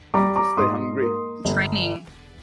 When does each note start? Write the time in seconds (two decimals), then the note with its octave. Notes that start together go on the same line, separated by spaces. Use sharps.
0.14 G3 A#5 D6
0.36 A#5 D6
0.57 G#2 C6 D#6
1.01 A#3
1.45 G1